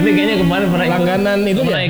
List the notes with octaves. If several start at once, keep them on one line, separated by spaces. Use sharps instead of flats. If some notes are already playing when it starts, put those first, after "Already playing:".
Already playing: D4
C#4
B3